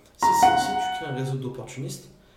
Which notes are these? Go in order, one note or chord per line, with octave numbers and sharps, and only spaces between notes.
A#5
F#5